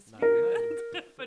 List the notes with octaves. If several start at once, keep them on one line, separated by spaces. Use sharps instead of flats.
A#4